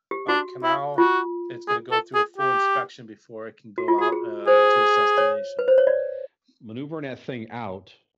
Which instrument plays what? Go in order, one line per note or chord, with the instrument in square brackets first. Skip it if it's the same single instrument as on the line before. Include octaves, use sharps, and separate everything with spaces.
[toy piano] G4
[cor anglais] D4 [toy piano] F#4
[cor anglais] E4
[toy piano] F4 [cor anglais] F#4
[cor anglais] G#4
A4
G#4
G4
[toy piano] F#4
F4
[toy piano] F#4 [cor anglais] G#4
[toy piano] G#4
[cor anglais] G#4 [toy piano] C5
[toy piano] C#5
B4
C5
C#5
D5